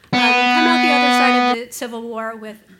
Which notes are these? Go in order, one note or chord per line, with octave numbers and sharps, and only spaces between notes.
B3